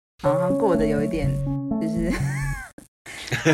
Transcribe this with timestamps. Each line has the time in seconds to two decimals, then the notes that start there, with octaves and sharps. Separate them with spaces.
0.25 C#3 C#5
0.50 C#4
0.74 A3
0.98 F#3
1.23 C#3
1.46 C#4
1.71 A3
1.96 F#3
2.20 C#3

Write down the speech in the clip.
好像过得有一点，就是